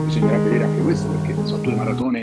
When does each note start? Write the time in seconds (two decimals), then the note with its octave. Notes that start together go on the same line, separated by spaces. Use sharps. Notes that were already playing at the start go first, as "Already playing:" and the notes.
Already playing: D#3
0.22 G#3
0.51 D#3
0.79 G1
1.08 D#3
1.37 G#3
1.66 B2